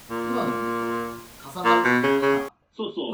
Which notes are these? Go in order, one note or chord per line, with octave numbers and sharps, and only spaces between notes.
A#2
A#2
B2
C#3
C#3